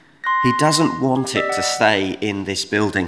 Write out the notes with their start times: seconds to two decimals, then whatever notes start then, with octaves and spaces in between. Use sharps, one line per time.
0.24 C6 F#6 A#6
1.17 G4
1.35 D5 D#5 E6 B6
1.49 F#5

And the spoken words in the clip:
He doesn't want it to stay in this building.